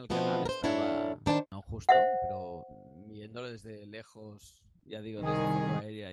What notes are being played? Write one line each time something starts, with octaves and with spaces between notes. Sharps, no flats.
B2 F3 A3 B3 C4 D4
A#4 C5
F#2 D4 E4 A4 C#5
D#3 D4 C5 G5 A5
C5 E5 F#5
C2 D#3 G#4